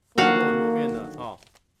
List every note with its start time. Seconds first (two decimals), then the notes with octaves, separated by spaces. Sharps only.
0.18 D3 D#3 F#3 A#3 F#4 F5 F#5